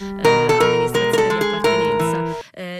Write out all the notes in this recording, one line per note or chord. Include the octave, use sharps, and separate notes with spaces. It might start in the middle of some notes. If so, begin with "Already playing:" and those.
Already playing: G3
B2 A#4
A4
B2 A#4
G#3 A#4
A#4
A4
G#3
G#4
A2 A#4
E3